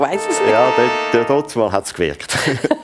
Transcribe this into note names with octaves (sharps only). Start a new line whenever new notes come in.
A3 A#3 D#4 A4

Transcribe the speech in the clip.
Ich weiss es nicht. Ja, dort, dort mal hat es gewirkt.